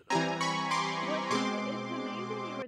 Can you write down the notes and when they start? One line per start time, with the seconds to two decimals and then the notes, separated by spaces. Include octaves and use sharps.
0.10 E3 G3 C4 G#5 A#5
0.41 B5 C#6
0.71 C6 D6
1.30 B2 G#3 C4 C6 D6